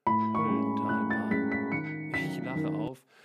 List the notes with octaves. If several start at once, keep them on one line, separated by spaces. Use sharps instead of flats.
A2 B5
C#6
G#3 C#4
A2 F#6
A6
G#3 C#4 B6
B6
D#3 C#7
F#3 C#4 B6
D#3